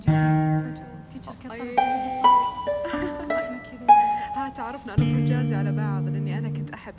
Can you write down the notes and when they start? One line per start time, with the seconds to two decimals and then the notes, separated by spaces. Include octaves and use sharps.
0.08 D#3
1.77 G5
2.24 B5
2.67 D5
2.93 D4
3.30 E5
3.88 G#5
4.98 D3 A#3